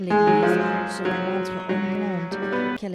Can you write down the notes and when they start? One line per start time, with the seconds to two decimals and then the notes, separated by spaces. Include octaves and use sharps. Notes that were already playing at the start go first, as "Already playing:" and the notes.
0.10 G#3
0.27 F#3
0.43 F3
1.05 F#3
1.69 F#3
2.31 G3
2.42 G3
2.53 B3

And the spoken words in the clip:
l'Église, cela montre au monde qu'elle